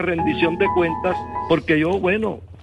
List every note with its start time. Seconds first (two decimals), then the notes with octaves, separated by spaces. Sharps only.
0.18 B2 F#3 A3 G#5
0.42 A5
0.65 B5
0.88 A5
1.11 G#5
1.35 B5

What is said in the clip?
rendición de cuentas, porque yo, bueno,